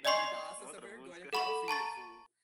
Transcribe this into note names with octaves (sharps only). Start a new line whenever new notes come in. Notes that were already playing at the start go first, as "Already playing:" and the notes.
D5 D#5 G#5 C6 C#6 C7
A4 F#5 B5 C#6 F#7
A5 A#5 C#6 A6